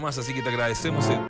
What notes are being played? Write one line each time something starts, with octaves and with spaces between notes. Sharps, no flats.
A#4
A2 C#3 F3 F#3 A3 F4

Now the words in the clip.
más, así que te agradecemos, eh,